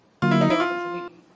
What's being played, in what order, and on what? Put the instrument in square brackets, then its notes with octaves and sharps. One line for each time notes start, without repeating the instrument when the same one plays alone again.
[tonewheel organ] D3 F#3 A#3 [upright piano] F4
[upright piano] E4
D#4
E4
F4